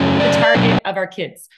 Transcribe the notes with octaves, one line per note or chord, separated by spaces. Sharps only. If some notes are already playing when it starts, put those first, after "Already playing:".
Already playing: F#2 C#3 F#3 A3 C#4
D5
B2 F#3 B3 D4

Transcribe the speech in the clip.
the target of our kids?